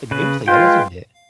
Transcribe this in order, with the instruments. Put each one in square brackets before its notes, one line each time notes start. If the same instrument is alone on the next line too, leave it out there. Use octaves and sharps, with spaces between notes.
[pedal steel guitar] C#3 B4
[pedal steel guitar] G#3 B4 G5 [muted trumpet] F4